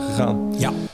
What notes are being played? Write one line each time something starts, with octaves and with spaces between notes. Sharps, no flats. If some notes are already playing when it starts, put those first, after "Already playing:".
Already playing: C#4
G#3
E3